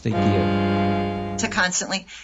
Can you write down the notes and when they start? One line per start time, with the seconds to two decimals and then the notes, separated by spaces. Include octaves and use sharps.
0.11 G2 F3 G#3 F5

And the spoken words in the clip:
they give. to constantly.